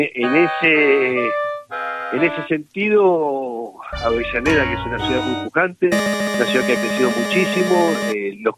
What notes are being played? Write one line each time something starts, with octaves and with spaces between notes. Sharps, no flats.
B4 C#5 D#5 G5
D#4 F#4 G#4 A4
D5
C4 G#4 B4 D#5 F5
D4 E4
F#1 D2 D5
A#1 F#2 A3 C#4 A#4 B4
G2 D#4 F#5
G#3 D5 A#6